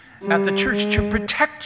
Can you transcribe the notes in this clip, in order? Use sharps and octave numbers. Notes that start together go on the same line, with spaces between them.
G3
G#3